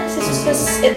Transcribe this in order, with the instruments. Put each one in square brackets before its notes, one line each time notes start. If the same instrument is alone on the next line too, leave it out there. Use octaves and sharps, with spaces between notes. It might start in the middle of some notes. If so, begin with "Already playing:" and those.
Already playing: [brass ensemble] A3 [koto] C#4 E4 A4
[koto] G#3
C#4 E4 A4